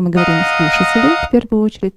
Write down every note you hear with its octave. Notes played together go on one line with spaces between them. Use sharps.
D#5 F5 F#5 A#5 D#6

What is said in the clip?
мы говорим слушатели в первую очередь,